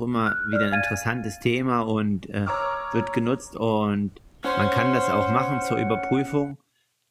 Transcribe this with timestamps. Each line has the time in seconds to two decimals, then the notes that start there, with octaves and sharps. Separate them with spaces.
0.24 F6 F#6
0.53 D5 F6
0.72 F5 G#5 G#6 A6 D#7
2.46 C#5 A#5 C#6 D6 E6 F6
4.44 C#4 C5 C#5 F#5